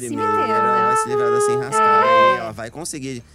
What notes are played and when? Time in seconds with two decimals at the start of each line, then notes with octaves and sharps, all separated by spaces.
0.16 A4
0.47 A4
1.09 G#4
1.72 A4
2.02 C5